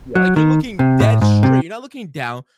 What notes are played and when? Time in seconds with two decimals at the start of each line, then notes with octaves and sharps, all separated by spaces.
0.15 F#3
0.36 D#3
0.79 C3
1.00 A2
1.21 G#2
1.43 C3